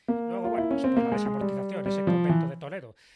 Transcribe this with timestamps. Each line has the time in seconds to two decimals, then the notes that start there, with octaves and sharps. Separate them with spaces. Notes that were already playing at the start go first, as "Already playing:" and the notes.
0.08 A#3
0.44 F4
0.58 E4
0.71 C#4
0.84 C4
0.97 A#3
1.12 G#3
1.26 G#3
1.41 G3
1.86 G3
2.07 F3
2.29 E3